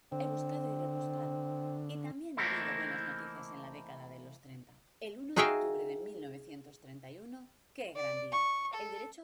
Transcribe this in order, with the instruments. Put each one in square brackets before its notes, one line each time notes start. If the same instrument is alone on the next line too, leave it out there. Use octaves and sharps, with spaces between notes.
[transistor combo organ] D3 [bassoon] C4
[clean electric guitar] E3 A3 A#3 C4 D#4 E4
[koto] D#4 F#4 G#4 E5 F5 G5
[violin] D5
C#6
A4